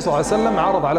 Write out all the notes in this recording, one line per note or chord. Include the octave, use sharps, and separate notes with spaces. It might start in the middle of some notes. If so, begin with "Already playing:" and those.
D#3 C4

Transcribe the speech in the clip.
صلى الله عليه وسلم عرض على